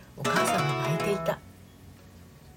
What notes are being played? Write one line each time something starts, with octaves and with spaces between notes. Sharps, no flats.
G#3 D4 E4
E3 E4 F#4
D#4 F4
A2 E4 F#4
A2
G#3
E3